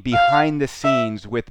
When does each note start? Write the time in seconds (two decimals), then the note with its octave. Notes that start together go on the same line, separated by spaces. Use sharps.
0.13 F5
0.85 E5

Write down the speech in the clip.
behind the scenes with